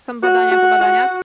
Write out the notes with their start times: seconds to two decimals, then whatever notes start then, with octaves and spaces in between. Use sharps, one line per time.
0.23 F#4
0.52 F#4
0.81 F#4